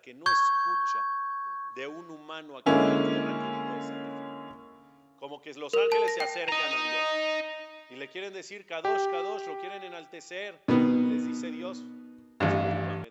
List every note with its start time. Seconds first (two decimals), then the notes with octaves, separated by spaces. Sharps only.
0.26 C#6 G6 G#6
2.66 D3 G#3 A#3 C#4 E4
5.73 A#4
5.92 A5
6.08 A#6
6.20 G5
6.49 D#5 A#5
8.85 G4
10.68 B2 D#3 B3
12.40 A1 G2